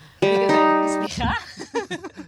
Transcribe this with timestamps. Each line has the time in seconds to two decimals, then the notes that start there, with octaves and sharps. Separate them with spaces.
0.22 G3
0.49 D#4